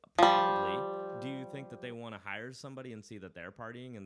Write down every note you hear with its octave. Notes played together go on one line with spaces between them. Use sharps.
F3 G3